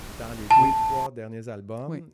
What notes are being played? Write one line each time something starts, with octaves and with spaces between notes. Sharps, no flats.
A5